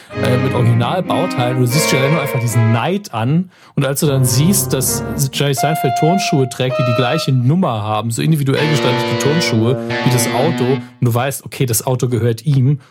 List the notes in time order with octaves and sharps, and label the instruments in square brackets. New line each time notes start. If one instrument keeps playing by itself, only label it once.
[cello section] G2 B2 D#4 G#4 C5 D#5
F3 G3
C4 D#4
A2 A3 A#4 C5 C#5
E4 G#4
[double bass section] G1 F#2 C3
D2 A2 C#3 A#3
[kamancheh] F5
D#5 E6
[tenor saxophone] A#2 [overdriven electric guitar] B4 A5
[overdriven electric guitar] B2